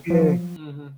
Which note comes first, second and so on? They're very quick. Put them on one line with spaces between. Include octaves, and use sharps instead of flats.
F3 F#3 F4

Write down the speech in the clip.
Así que